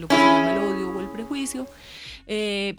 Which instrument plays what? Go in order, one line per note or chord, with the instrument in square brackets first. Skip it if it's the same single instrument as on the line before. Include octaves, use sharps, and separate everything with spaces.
[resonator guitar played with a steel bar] C#4 E4 G#4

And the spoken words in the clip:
lo que se llama el odio o el prejuicio. Eh,